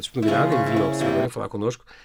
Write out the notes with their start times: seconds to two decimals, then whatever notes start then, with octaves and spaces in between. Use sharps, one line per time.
0.22 E4
0.28 C#3 F3 A#3 C#4
0.52 C#4
0.66 E4
0.76 C#4
1.01 C3 G3 A#3 E4